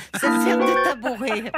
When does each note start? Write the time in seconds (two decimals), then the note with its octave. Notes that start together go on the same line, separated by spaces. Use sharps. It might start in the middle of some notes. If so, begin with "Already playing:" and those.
0.23 A#3 D4 E4 F6
0.46 B4
0.60 F#4 C5 G5 C#6
0.75 C#6 G6 A6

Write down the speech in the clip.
Ça sert de tabouret.